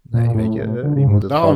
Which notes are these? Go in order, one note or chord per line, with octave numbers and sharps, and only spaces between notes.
A#2
A2
A2
D3
C#3
G#2